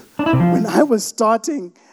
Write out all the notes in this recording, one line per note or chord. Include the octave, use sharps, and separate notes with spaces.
D4
E4
C3
F3